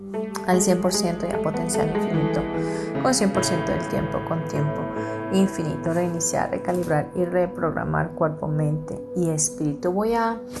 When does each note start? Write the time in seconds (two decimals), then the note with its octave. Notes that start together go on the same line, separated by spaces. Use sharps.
0.14 A3
0.53 G#3
0.94 G#3
1.34 A3
1.54 B3
1.74 A3
1.95 G#3
2.14 E3
2.54 E3
2.95 C#3
3.35 A2
4.55 A2
4.96 A2